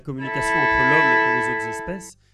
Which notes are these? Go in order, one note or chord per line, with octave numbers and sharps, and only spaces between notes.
E4 A4